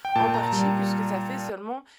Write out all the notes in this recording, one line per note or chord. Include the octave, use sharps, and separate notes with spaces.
G5
A#2 A5
A#5
G3